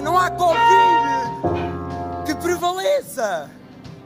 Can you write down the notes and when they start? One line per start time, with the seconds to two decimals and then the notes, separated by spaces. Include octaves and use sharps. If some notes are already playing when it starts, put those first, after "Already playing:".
Already playing: C#2 C3
0.50 A#4
1.43 F2 C#3 F3